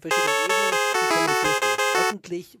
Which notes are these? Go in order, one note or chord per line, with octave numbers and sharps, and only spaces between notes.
G#4 C5
A4 C#5
A4 C#5
G#4 C5
F#4 A4
E4 G#4
F#4 A4
G#4 C5
G#4 C5
G#4 C5
F#4 A4